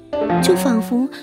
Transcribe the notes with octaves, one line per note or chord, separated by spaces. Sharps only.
D4
A3
F3
C4
F#3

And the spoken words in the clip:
就仿佛